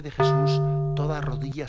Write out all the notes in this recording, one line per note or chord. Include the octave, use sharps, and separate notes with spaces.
D3